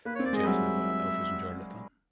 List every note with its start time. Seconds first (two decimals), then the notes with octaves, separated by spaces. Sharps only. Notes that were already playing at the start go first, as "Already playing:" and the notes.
0.05 A#3 B4
0.15 C#5
0.19 C4
0.26 D5
0.33 G#3 D#5
0.43 G3
0.47 F#3 E5